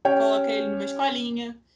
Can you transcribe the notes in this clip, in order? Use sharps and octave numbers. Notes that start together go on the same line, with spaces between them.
C#4 G4 C#5 G5